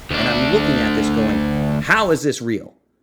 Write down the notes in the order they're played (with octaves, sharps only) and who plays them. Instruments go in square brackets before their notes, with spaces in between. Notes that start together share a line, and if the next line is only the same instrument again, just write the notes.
[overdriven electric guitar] D2 D4